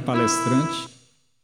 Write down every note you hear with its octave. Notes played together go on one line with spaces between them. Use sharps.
E4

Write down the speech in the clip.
palestrante.